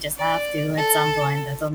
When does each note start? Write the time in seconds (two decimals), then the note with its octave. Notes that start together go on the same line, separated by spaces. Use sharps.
0.17 D5
0.77 A4